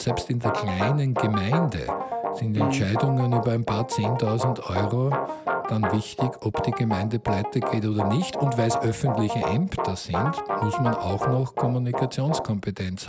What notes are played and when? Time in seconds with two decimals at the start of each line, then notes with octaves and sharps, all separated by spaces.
0.08 F2 D#3
0.44 C#2 C3 D#3 F4
0.56 G#3
0.68 C4
0.80 C#2 C3 D#3 D#4
1.16 C2 C3 D#3 F4
1.34 G4
1.52 C2 C3 D#3 G#4
1.88 G2 D#3 C#4
2.00 C4
2.12 A#3
2.24 G2 D#3
2.59 C2 C3 D#3
2.95 C2 C3 D#3 A#3
3.08 A#3
3.20 C4
3.32 F2 C#3 A#3
3.67 F2 C#3 A#3
3.79 C4
3.92 A#4
4.03 F2 C3 D#3
4.16 A#4
4.27 G4
4.39 F2 C3 D#3
4.75 C#2 C3 D#3 F4
5.11 C#2 C3 D#3 C#4
5.29 D#4
5.47 F2 C3 D#3 F4
5.65 G4
5.83 F2 C3 D#3 G#4
6.19 G2 D#3
6.54 G2 D#3 A#4
6.72 G4
6.91 C#2 C#3 G#4
7.26 C#2 C#3 A#4
7.44 G#4
7.62 C#2 C3 D#3 G4
7.98 C#2 C3 D#3
8.10 C#4
8.22 C4
8.34 C#2 A#3
8.38 C#3
8.46 A#3
8.58 A#3
8.70 C#2 C#3 A#3
9.06 C2 C3 D#3 A#3
9.18 G#3
9.30 A#3
9.42 C2 C3 D#3
9.78 F2 C3 D#3
10.14 F2 C3 D#3 C4
10.26 C#4
10.38 G#4
10.49 G2 D#3 G4
10.62 A#4
10.73 F4
10.85 G2 D#3 D#4
10.98 F4
11.10 G4
11.21 C2 A#2 G4
11.57 C2 A#2 G#4
11.93 C#2 C3 D#3
12.29 C#2 C3 D#3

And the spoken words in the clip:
selbst in der kleinen Gemeinde sind mhm. Entscheidungen über ein paar Zehntausend Euro dann wichtig, ob die Gemeinde pleite geht oder nicht. Und weil es öffentliche Ämter sind, muss man auch noch Kommunikationskompetenz